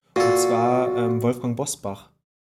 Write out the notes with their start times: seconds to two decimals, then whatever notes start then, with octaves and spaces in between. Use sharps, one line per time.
0.16 A#2 F#4 A4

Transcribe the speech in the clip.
Und zwar ähm, Wolfgang Bosbach